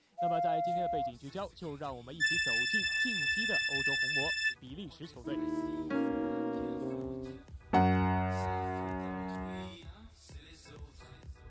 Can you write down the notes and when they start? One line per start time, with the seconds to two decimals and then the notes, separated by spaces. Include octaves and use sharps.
0.18 F5
2.20 A6 E7
5.25 D#2 D#4 E4
5.90 B2 A#3 C#4
6.81 C3
7.73 F#2 F#5